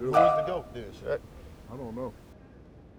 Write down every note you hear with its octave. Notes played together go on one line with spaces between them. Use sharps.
D#5 F5 F#5 D6 E6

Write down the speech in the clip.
Who is the GOAT then, Shaq? I don't know.